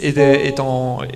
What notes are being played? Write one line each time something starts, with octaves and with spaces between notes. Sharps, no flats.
C#4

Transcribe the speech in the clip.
est, est en-